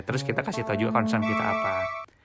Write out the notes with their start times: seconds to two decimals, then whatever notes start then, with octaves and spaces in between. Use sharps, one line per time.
0.10 C#3
0.53 A3
1.22 E5 C#6 D6